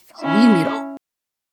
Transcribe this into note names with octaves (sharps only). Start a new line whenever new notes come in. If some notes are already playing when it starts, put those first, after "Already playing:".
C#4 E4